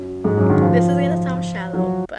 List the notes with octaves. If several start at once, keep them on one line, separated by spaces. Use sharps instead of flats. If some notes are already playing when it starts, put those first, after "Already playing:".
Already playing: F#2 F#3
G#2 G#3
F#2 F#3
D#3 D#4
F3 F4
F#3 F#4